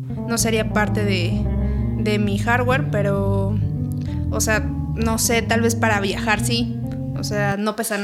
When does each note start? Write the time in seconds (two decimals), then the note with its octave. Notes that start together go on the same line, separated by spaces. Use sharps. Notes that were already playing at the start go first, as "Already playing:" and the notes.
Already playing: C3
0.10 A#3
0.17 A3
0.40 A#1 G#3
0.61 F#3
0.71 G3
0.86 A2
1.01 G#3
1.31 C2 G#3
1.45 G3
1.59 G#3
1.78 A#2
2.23 G#1
2.70 F#2 D3
3.16 G#1
3.62 F#2 D3
3.77 B3
4.07 E1 D4
4.53 D#2 D3 C#4
5.00 G#1 B3
5.24 G3
5.31 G#3
5.46 G#2
5.51 A3
5.61 A#3
5.92 B1 A3
6.15 A#3
6.38 B2 A#3
6.55 A3
6.61 A#3
6.83 F#1 C4
7.15 C#4
7.32 C#3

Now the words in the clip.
no sería parte de, de mi hardware, pero, o sea, no sé, tal vez para viajar sí. O sea, no pesa Sí.